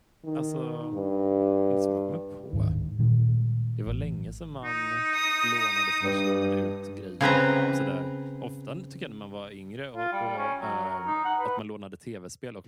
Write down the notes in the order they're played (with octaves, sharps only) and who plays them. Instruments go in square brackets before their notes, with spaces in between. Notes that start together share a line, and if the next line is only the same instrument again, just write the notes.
[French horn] D#3
G2
[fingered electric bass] D1 G#2 D#3 G#3
A#2 D#3 G3 G#3
A1
[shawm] D#4
[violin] D#6
[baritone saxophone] G2
[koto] C#3 C4 B4 A#5
[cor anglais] F4
G3
C#4
F#3
A#4
D#4
F#5
B4